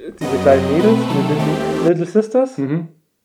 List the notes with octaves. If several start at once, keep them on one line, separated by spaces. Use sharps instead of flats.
F#2 F#3 B3 D#5
F#2 F#3 C4
B2 A3 C4 B4
C3 D#3 F#3 A3 A4
D#2 D#3 A3 C4 G4